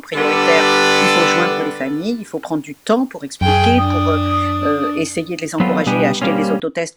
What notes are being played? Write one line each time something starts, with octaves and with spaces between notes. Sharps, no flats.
D3 G3 B3 D4 A4
F#2 G#4 G5
D4 D#6
F#3 B3 C4 F4 A4 B4
B2 G3 B3 D4 G4 G#5
G3 A#3 C4 C#4